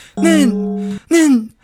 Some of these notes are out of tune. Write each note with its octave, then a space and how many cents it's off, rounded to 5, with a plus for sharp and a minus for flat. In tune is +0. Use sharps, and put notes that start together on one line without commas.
G3 +0 G#4 +20 F5 +0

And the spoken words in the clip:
：“那那